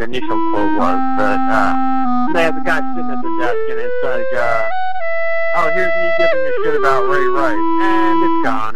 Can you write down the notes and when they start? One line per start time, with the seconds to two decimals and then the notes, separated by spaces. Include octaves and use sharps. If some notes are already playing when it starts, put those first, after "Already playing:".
0.21 D#4
0.27 E4
0.56 D#4
0.79 B3
0.86 C4
2.05 B3
2.27 D#4
2.34 C4
2.64 C4
2.93 B3
3.23 E4
3.46 B4
3.52 A4
3.82 B4
4.12 C5
4.41 E5
4.71 F#5
4.94 F#5
5.00 E5
6.19 E5
6.33 C5
6.49 B4
6.58 G4
6.63 A4
6.78 G4
7.07 F#4
7.37 E4
7.46 D#4
7.55 E4
8.44 C4